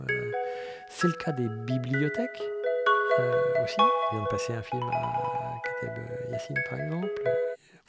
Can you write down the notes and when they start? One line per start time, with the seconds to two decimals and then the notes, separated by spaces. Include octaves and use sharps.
0.09 G#4 G#6 C#7
0.33 B4 F#5
0.54 B4
0.78 F#5
1.01 B4 E6 G#6
1.24 F#5
1.48 G#4
1.70 E5
1.94 G#4 F#6 B6
2.17 E5
2.40 G#4
2.64 B4 E5
2.86 G#4 C#6 F#6
3.10 B4 E5
3.33 B4
3.55 E5
3.79 B4 G#5 C#6
4.02 E5
4.25 B4
4.48 E5
4.71 B4 G#5
4.82 B5
4.93 E5 G#5
5.03 B5
5.14 B4 G#5
5.25 B5
5.35 G#5
5.40 E5
5.64 B4 F#6 B6
5.87 E5
6.10 B4
6.33 E5
6.56 B4 G#6 C#7
6.79 E5
7.03 G#4
7.26 B4 E5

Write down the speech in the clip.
euh, c'est le cas des bibliothèques euh, aussi. On vient de passer un film à Kateb Yassine, par exemple. euh,